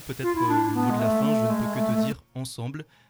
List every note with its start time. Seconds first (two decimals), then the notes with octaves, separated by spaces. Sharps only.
0.23 F4
0.35 E4
0.49 D4
0.73 B3
0.90 G#3
0.99 A3
1.24 A3
1.50 G#3
1.75 A3
1.93 A3